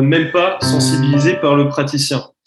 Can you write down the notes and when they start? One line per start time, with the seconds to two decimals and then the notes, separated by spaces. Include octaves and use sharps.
0.15 A6
0.62 C3
1.13 D5